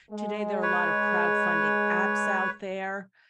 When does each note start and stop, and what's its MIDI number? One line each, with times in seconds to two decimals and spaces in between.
0.11 2.57 56
0.62 2.50 71
0.62 2.50 73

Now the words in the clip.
Today, there are a lot of crowdfunding apps out there